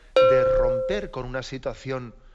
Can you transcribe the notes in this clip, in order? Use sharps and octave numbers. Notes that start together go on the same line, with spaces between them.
C5